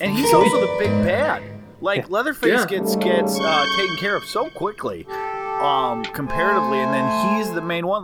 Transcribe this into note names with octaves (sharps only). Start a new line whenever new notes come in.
D3
A#4
B4
D5
G#2
D#2 C#3 G3 A3
C#6 G6
G4 A4
A3 C5 G#5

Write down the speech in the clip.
and he's Can we- also the big bad. Like Leatherface Yeah. gets gets uh, taken care of so quickly, um, comparatively, and then he's the main one.